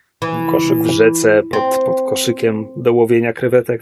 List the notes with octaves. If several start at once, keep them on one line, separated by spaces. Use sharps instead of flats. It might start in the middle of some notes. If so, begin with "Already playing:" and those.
E3
C4